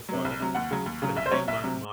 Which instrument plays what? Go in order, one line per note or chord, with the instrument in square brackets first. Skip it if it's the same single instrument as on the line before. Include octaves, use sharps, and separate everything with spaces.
[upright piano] C3 F#3
C2
C3 F#3
D#2 F#5
C#3 F#3
D#2
C#3 F#3
C2 E5
C5
C3 F#3 C#5
C2 E5
C3 F#3